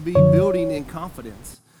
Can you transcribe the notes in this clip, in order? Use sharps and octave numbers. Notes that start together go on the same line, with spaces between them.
F#2 D3 F3 C#5